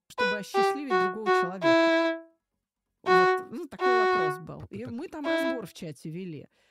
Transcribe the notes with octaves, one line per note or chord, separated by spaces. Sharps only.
B4
G4
F#4
F#4
E4
F#4
F#4
E4